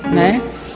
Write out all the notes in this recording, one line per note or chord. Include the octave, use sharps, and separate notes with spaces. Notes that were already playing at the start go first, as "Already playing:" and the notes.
C#4
D3
A#3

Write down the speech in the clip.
né?